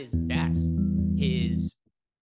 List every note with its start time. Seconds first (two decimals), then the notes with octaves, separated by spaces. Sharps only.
0.13 E2
0.35 E3
0.56 E2
0.78 G3
0.99 E2
1.21 E3
1.42 E2